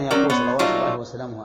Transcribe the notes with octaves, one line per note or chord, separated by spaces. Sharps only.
F#3 C4 C#4 G4 A#4 D5
B3 C5 C#5
F#3 G3 A3 C4 D#4 F4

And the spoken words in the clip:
يقول صلوات الله وسلامه